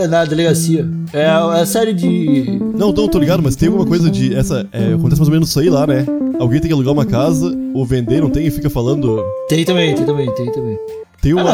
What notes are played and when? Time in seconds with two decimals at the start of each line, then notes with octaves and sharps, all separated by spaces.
0.48 E3
1.22 E3
1.27 G3
2.03 C4
2.07 A3
2.27 C4
2.47 G3
2.61 A3
2.74 A3
2.87 D4
2.98 D4
3.08 E4
3.18 D4
3.27 E3
3.62 G3
3.68 A3
4.00 E3
4.07 G3
4.79 G3
4.88 E3
5.67 C4
5.88 D4
6.08 D4
6.21 C4
6.34 E4
6.88 D4
6.98 A3
7.08 G3
7.18 D4
7.27 C4
8.07 E4
8.15 D4
8.23 C4
8.31 D4
8.88 E4
8.98 D4
9.08 A4
9.18 C5
9.68 C5
9.78 A4
9.88 G4
9.93 D4
9.98 E4
10.08 A4
10.28 C5
10.47 A4